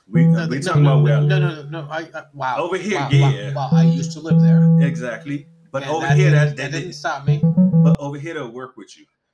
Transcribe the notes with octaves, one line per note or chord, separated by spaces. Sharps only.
E3
D3
C#3
E3
E3
D3
D3
E3
F#3
E3